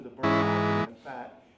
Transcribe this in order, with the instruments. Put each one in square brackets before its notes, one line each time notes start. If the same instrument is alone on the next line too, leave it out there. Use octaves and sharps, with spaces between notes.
[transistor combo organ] G#2 E3 G#3 C#4 E4